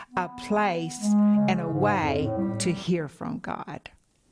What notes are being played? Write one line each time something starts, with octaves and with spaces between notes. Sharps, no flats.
B3
G#3
C#3
G#2
F2
A2
G3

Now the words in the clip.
a place and a way to hear from God.